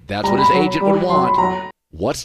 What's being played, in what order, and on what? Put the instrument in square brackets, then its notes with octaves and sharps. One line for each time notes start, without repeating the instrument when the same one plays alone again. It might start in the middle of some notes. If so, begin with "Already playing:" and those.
[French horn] G3 [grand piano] A#5
[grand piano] B5
[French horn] F#3
G3
[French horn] F#3 [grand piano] C6
[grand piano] B5
[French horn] F#3 [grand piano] A#5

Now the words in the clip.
that's what his agent would want. What's